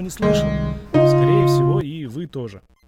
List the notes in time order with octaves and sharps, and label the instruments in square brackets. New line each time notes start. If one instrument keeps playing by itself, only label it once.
[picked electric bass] C2 D#3 G3 [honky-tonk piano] G#3
[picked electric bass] C#3 [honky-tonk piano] D#4 [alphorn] F4